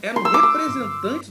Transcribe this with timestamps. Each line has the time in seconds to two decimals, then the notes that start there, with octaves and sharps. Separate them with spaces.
0.16 C6
0.25 E6
0.34 D6
0.43 E6